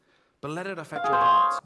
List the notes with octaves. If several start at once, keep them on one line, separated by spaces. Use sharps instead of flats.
F5
G#4
C5
C#5